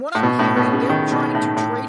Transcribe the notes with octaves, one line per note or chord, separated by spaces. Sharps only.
A2
B2
A2
B2
C#3
D#3
B2
A2
A2